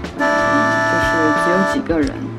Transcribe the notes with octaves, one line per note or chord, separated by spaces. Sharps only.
D4 E4 D5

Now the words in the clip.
嗯、就是只有几个人。